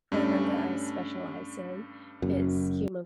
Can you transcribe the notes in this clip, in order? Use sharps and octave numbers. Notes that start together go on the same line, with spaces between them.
G2 G3 A3 C#4 D4
F#1 F#2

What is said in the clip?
program that I specialize in, it's human